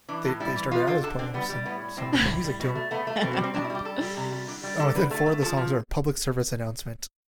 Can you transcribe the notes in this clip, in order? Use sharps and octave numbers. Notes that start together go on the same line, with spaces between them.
E3 D4
A2
G3 E4
E3
F3 F4
D3 F4
D3 A4
D3 C4
G3 B3
G3
A2 B3
G3
A2 C4
A2
A2
G3
B2
A3
A3 B3
A3
B2 C4
C4
G3
C4
B2 D4
E4
G3
G4
G3 A4
G3
C3
G3
D3
G3
D3 A4
D3 B4
A3 A4
A3
F3 A4
F3